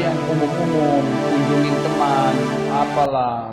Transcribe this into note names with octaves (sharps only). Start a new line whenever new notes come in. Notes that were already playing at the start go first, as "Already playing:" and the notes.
Already playing: D3 B3 E4
D3 A3 E4 G4 D5
D3 A3 D4 G4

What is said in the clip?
yang umum-umum, kunjungin teman, apalah,